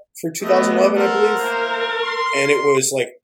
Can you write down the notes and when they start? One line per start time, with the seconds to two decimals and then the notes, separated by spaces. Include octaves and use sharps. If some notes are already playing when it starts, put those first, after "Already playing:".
0.42 A3 B3 G4 D#5
0.95 A4 A#4 C5 F#5
1.38 A#3 E4 C5
2.03 C6